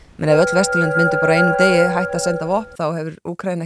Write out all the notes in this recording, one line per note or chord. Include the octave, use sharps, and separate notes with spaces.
B4 C#5 G5 F6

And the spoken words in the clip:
menn ef öll Vesturlund myndu bara einum degi hægt að senda vopn þá hefur Úkrænu